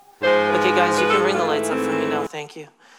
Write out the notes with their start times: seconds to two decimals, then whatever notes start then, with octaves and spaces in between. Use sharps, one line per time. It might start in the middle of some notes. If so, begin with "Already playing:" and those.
0.22 G#2 F3 G#3 C5
0.49 B4
0.77 C5
0.97 B4
1.09 A4
1.15 G#4
1.34 G#2 E3 A3 F4
1.53 E4
1.71 C4
1.91 C4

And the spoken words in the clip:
Okay, guys, you can bring the lights up for me now. Thank you.